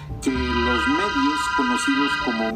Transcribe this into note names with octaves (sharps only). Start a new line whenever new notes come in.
B5 D#6 F6 G6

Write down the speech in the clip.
que los medios conocidos como